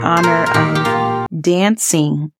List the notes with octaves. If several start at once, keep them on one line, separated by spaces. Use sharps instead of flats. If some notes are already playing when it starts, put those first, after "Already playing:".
Already playing: A#2
C5
A#3 A#4
A#4
A#2 G4
G4
A#3 F4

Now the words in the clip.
honor of dancing